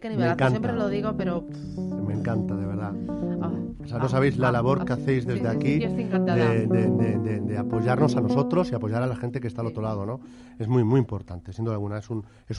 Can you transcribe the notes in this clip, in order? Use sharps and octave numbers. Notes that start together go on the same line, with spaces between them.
B3
D3
D2
F#3
B3
D3
D2
F#3
D4
D3
F#2
F#3
D4
D3
F#2
F#3
D4
F3
G#2
A#3
D4
F3
G#2
A#3
D2
D3
D2
F#3
D2
D3
D2
F#3
B3
D3
D2
F#3
B3
D3
D2
F#3
B2
F#3
B2
A#3
B2
F#3
B2
A#3
F4
G#3
B2
B3
F4
G#3
B2
B3
B3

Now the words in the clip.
Qué nivelazo. Siempre lo digo, pero... Me encanta, de verdad. Ah, o sea, no ah, sabéis la ah, labor ah. que hacéis desde sí, sí, aquí de, de- de- de- de apoyarnos a nosotros y apoyar a la gente que está al otro lado, ¿no? Es muy, muy importante, sin duda alguna. Es un, es